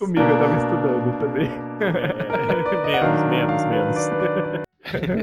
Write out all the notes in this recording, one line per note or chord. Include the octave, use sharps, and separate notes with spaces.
B2 A#3 D4 A#4
A#4
B4
D5
D#5
F#5
D#3 F#3 D4 F5
F5
B4
D5
B4
D5
D5